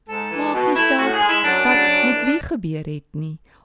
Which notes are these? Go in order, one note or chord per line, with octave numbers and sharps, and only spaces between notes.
G#2 A4
E3 G#3
B2
A3 E4
A2 F#4
G#4
G#3
E4
F#2 D4
C#3 F#3 A3 D4
F#2
E3 A3
D4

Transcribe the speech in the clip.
Maak nie saak wat met wie gebeur het nie